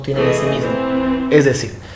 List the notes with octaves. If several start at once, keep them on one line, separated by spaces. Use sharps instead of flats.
E3 A3 G#4 D#5
E3 C4